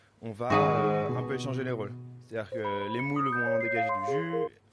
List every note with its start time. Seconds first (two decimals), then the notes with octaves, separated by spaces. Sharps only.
0.50 G#2 D#3 D#4 F#4 G#4 B4
1.09 B2
2.52 C5
2.65 B5
2.81 B5
2.99 C#7
3.16 D#6
3.33 G6
3.46 C#5
3.61 C7
3.76 F5
3.89 C6
4.08 G#4
4.33 A#4